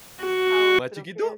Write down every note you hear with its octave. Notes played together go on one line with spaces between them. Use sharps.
F#4